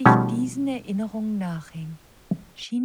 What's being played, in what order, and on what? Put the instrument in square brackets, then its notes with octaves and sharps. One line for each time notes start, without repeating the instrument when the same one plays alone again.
[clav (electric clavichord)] B2 D#3 F3 G3 A3 C#4